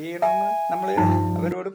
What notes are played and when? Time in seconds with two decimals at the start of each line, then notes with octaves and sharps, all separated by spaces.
0.22 E5 G#5
0.97 G2 F3 D#4